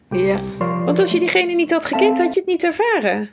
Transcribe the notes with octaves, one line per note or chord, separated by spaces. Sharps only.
C2 G4
F3 F4 A#4 C#5 D5 C6
A3
C4 A4 E5 F5 A5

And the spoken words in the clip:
Ja. Want als je diegene niet had gekend, had je het niet ervaren.